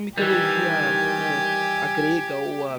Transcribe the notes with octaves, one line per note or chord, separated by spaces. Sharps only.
D#3 E3 G3 G4 G#5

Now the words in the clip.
mitologia como a grega ou a